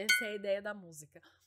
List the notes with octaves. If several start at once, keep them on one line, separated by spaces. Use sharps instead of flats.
F#6 C7 C#7 G7